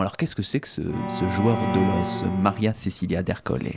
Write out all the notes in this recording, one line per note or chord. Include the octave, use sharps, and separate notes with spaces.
A#2 F#3 G3